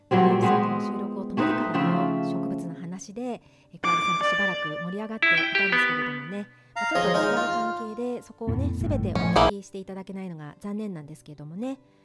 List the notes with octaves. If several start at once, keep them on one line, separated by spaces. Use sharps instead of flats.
A#2 F#3 G3 C4
G#3 B3 C4 B4
A3 C4 D#4 B4
C#3 F3 C4 E5
D6
D5
E4
G5
G4
B3
F5 A#5
F3 C#4 G#4 D#5
G#3 C#4 D#4 F6
F4
F2 A2 B3
G1 A2
A2 F3 C#4
A#1 A#3 E4 G#4